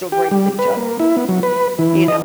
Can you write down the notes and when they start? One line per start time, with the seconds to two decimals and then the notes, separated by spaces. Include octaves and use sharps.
0.12 G4
0.31 G3
0.59 B4
0.77 A#3
0.99 E4
1.16 B3
1.29 F#3
1.43 B4
1.79 E3
2.08 D#5